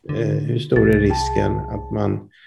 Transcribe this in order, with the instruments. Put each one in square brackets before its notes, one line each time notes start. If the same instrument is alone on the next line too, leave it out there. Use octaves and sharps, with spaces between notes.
[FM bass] D3
[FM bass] C2 [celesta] A6
[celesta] G#4 G5 A5